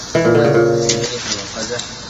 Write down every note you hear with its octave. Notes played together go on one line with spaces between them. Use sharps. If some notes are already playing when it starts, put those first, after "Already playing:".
E3
A#2
D3
C#3
A#2